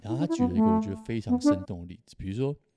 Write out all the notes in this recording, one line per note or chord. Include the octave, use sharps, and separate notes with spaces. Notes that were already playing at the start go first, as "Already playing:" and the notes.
E4
D4
E4
B3
A3
B3
D4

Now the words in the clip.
然后他举了一个我觉得非常生动的例子，比如说